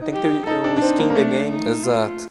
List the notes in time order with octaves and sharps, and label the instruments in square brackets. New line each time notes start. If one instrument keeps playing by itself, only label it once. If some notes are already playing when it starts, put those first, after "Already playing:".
Already playing: [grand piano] D#4
[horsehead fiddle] G4
[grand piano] D#4 [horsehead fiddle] A4
[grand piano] D4
D4
[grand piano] C4 [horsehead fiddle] D#4
[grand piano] A#3
A#3
[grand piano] A3 [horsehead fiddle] D4
[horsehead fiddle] D#4
F4